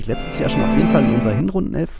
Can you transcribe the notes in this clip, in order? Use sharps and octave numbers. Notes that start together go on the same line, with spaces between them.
D2 C3 E3 A3 D4 F5
A5
G5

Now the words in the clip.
ich, letztes Jahr schon auf jeden Fall in unserer Hinrundenelf